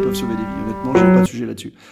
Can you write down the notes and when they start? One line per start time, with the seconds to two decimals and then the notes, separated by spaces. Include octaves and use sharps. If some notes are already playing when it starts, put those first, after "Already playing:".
Already playing: G3
0.95 F#3